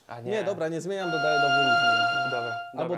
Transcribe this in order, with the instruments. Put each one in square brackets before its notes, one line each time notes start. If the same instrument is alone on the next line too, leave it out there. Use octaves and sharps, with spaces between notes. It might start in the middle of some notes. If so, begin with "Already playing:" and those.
[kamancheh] F5 F6